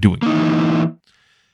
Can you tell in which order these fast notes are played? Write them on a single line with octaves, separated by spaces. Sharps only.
A#3 D#4 E4 E3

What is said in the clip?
doing.